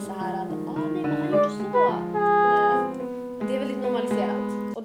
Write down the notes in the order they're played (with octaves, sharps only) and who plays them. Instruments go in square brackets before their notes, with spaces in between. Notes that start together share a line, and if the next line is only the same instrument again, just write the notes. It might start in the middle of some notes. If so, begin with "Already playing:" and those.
Already playing: [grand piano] G3 G#3
F3
D#3
D#3
D3
[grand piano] G#3 [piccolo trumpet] D5
[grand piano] G#3
[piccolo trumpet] B4
[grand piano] F3
[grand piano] F3 [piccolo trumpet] G#4
[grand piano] B3
C4
B3
G#3
B3
G#3
B3